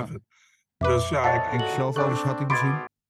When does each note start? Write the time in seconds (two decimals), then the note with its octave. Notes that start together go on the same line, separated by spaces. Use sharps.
0.81 F2 B4 E5 D6
1.24 C2 C#5 D#5 F#5 A5 A6
1.59 G#1 A#2 F#4 A4 F#7
1.96 C4 D4 A4 D5 C#6 D6 F#6
2.50 G#1 B2 B5 C6 D6 G#6 A6 D7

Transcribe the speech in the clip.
Levitt. Dus ja, ik, ik, Zelfoverschatting misschien?